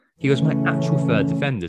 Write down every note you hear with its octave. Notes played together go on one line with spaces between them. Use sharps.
C#3 E3 A3 C#4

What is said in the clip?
He was my actual third defender.